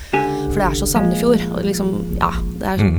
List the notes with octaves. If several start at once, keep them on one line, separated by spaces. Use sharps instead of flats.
C#2 D3 G4 G#5
A#2 F3 G#3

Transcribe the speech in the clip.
For det er så Sandefjord. Og liksom, ja, det er så Mm.